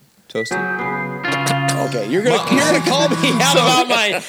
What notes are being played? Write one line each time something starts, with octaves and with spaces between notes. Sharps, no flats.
B6
F#3 G#4 G6
C#3 B3 C7
C#3 F4
E3 F#3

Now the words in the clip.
toasted? Okay, you're gonna you're gonna call me out about my